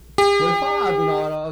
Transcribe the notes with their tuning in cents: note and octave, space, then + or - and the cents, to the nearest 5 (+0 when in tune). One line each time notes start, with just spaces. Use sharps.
G4 +45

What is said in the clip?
Foi falado na hora.